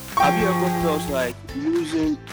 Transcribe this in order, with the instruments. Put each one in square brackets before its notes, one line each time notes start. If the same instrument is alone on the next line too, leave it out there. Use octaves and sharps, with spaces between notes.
[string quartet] F3 G#4 [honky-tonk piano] G5 C#6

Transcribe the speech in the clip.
have you ever felt like losing